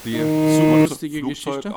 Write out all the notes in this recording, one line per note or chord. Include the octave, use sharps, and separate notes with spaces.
D#3